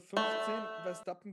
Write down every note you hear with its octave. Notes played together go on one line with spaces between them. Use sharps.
A3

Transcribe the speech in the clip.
15, Verstappen